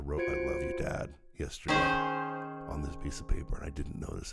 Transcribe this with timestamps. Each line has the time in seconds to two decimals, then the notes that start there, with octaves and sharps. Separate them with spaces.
0.17 F4 F#4 C5 G#6 C#7 D7
1.68 D#3 C#4 G#4 C5